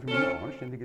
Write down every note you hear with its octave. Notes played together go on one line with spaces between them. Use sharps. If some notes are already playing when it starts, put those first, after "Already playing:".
C4 C#4 A4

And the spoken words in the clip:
für mich noch anständige